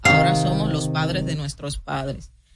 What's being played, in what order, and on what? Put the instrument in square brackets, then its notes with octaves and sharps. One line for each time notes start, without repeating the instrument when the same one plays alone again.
[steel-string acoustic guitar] C3 D#3 [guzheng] F5